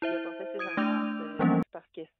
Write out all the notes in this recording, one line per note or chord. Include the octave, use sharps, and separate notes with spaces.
E4 C5 E5
D#6 G#6 D7 D#7
A3 D4 D6 E6 G6 F7
E3 F3 G3 A#3 B3 C#4